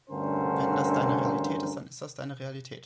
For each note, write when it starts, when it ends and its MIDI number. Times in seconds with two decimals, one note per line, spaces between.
0.10 1.74 38
0.10 1.74 43
0.10 1.74 50
0.10 1.74 61
0.10 1.74 70
0.10 1.74 72